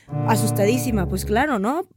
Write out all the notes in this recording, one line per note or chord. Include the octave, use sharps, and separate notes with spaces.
A#2 D3
C#2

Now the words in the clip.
Asustadísima, pues claro, ¿no?